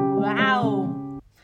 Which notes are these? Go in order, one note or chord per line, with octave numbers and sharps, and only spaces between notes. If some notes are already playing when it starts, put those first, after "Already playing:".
Already playing: C#3 G4
G#3
G#3
C#3
C#3